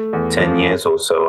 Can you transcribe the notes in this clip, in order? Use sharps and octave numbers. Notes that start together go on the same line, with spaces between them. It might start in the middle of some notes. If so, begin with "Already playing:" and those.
Already playing: A3
E2
F3